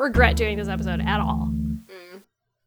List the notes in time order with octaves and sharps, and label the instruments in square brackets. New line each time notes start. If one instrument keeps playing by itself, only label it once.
[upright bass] D2 E3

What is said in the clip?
regret doing this episode at all. Mm.